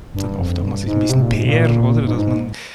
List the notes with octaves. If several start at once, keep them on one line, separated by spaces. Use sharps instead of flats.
G2
F2
G2
G#2
C3
A#2
G#2
A#2
G#2
G2
G#2